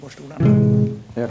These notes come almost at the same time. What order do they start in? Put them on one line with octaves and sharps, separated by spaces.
E3 C3 G#3 A2